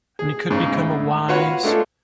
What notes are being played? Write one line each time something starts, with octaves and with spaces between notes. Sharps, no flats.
G#4
G#2 C#3
A2
F4 F#4 B4 C#5 F#5
G#3 A3 D4 F4 A4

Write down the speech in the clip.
and he could become a wise